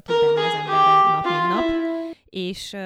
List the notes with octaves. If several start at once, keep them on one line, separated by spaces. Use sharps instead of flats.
A#4
G#4
G4
F4
E4